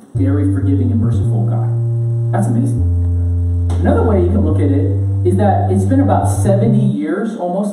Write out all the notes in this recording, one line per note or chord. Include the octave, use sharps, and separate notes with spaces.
A#2
G2
G2
A#2
G2
A#2
F2
G2
G2
G2
A#2
C3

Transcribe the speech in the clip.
very forgiving and merciful God. That's amazing. Another way you can look at it is that it's been about 70 years, almost,